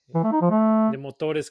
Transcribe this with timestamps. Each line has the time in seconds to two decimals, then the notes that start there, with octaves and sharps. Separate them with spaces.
0.14 E3
0.23 A3
0.32 D#4
0.41 F3
0.50 A3